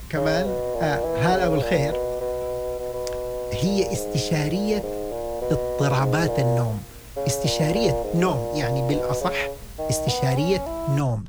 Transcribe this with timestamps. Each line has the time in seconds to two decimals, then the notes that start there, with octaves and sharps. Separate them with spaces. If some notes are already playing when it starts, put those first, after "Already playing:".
0.16 C#3
0.46 B2
0.75 A#2
1.04 E3
1.33 C#3
1.62 A#2
1.92 B2
2.21 B2
2.79 B2
2.94 B2
3.66 A#2
3.96 G#2
4.54 A#2
4.83 G#2
5.12 A#2
5.41 B2
6.00 G#2
6.29 A#2
7.16 C#3
7.45 A#2
7.75 A#2
8.04 G#2
8.33 A#2
8.62 A#2
8.91 B2
9.21 C#3
9.79 D#3
10.08 B3
10.37 C#4
10.66 E4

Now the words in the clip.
كمان آه هالة بالخير. هي استشارية اضطرابات النوم. استشارية نوم يعني بالأصح استشارية نوم.